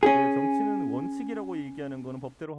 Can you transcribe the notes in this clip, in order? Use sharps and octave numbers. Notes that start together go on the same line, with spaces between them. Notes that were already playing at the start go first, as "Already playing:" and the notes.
C#4 G#4